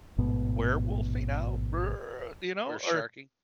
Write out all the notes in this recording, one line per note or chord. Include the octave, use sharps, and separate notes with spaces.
A1 G#2 B2 B3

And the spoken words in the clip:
werewolfing out you know or or sharking.